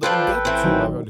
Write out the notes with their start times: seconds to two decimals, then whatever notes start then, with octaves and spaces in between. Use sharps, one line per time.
0.03 F3 D4 F4 A4 B4 G5
0.28 A1
0.45 E3 C4
0.64 D#3 F#3